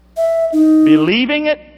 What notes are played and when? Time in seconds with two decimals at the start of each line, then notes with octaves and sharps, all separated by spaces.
0.17 E5
0.53 D#4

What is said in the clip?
Believing it,